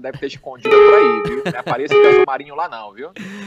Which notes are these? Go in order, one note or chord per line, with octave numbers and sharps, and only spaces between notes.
A4
G#4
G#4
F#4